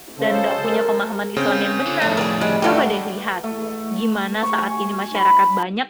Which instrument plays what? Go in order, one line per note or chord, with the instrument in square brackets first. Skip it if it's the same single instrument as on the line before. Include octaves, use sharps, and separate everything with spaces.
[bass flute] C#3 [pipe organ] G#3 A4 C5
[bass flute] A#4
[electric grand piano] C#3 C4 [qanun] G5
[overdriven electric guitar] D3
[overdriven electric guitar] F2 A2 [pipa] A3
[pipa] G#4 A#4 [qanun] D5
[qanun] G3 [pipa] G#3
[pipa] D3 G3 G4 [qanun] A3 F#4
[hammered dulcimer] A3
C#6
G#5
B5